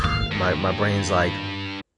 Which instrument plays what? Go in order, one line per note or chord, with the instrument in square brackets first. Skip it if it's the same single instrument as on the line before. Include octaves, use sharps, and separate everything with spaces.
[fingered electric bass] G#2 D#3 A#3 [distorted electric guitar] F5
[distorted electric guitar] G2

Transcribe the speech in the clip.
my, my brain's like,